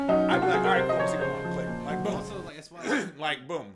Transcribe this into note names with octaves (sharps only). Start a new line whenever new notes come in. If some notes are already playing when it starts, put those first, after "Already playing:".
Already playing: C#4
F#3 D#4
C3 F4
F#4
F#3 G#4
A#4
C3 C5
D#5
F3 C#5
C#3 C5
F3
A#2
F#3
C#3